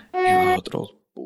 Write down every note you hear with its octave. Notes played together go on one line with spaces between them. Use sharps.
F#4